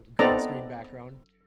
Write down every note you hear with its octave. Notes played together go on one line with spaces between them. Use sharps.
B3 C4 D#4 A4 D5 A#5